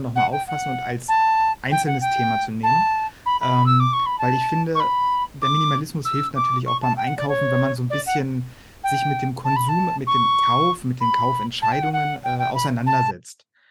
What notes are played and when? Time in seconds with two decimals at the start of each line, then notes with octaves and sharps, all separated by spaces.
0.15 F#5
0.31 G5
0.47 F#5
1.08 A5
1.71 G5
1.86 F#5
2.01 G5
2.63 A5
3.25 B5
3.40 B5
3.66 E6
3.79 D6
3.93 C#6
4.06 B5
4.18 A5
4.75 C#6
4.79 B5
5.42 D6
6.05 E6
6.35 D6
6.66 C#6
6.81 A5
6.97 G5
7.07 F#5
7.17 D5
7.28 C#5
7.90 D5
8.06 F#5
8.83 G5
9.44 A5
9.56 B5
9.68 A5
10.06 C#6
11.00 B5
11.62 A5
11.72 G5
11.82 F#5
11.93 F#5
12.23 G5
12.38 G5
12.54 B5
12.86 A5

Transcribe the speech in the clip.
nochmal auffassen und als einzelnes Thema zu nehmen. Ähm, weil ich finde, der Minimalismus hilft natürlich auch beim Einkaufen, wenn man so ein bisschen sich mit dem Konsum, mit dem Kauf, mit den Kaufentscheidungen äh, auseinandersetzt.